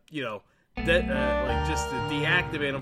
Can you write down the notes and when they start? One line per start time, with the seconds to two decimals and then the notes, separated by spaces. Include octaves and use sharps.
0.77 B1 A3 B3
1.14 D4
1.49 D2 G#3 A#4 G5
1.98 A2 D3
2.40 C2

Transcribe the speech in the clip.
you know de- uh, like just to deactivate him